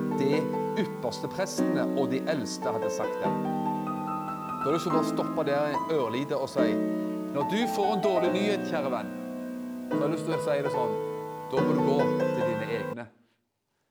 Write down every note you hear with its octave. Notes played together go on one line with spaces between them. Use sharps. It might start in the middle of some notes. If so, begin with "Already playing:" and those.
Already playing: D#3 G3 B3
A4
B4
A4
F#3 C4 D#4
A4
C5
B4
D#3 G3 B3 D#4 A5
G5
A5
D#6
E6
E6
D#6
E6
D#6
E3 A3 C4 D#4 C6
B5
F#3 A3 D#4
A5
G5
F#5
E5
D#5
B2 F#3 B3 D#4 C5
D#3 A3 D#4 B4
B4
B4
A4
D#3 F#3 B3 B4
A4
B4
C5
C5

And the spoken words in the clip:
det ypperste prestene og de eldste hadde sagt dem. Da har jeg lyst til å bare stoppe der ørlite og si når du får en dårlig nyhet, kjære venn, så har jeg lyst til å si det sånn Da må du gå til dine egne.